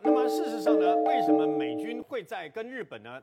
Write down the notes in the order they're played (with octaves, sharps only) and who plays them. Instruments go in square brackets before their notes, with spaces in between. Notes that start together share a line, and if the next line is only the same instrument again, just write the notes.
[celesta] D#4 A4 D5 G5
D#4 A4 D5 D#5
F5
G5
D#4 A4 D5